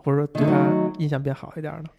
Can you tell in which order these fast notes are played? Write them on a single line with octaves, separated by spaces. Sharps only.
D#3 A3 D3 D#4 F#3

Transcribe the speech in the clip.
或者说对他印象变好一点呢？